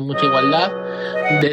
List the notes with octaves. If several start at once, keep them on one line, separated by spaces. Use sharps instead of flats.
C#2 B2 F#3 D#5
D#5
F#5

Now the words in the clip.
mucha igualdad. De